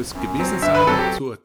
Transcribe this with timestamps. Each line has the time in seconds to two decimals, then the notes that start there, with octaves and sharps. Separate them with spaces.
0.15 F#2
0.39 F#3 C4
0.62 G2 E5
0.75 B4
0.87 F#3 C4 A4
0.99 G4